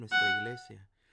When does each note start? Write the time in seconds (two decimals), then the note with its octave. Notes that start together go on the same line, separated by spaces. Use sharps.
0.12 F#5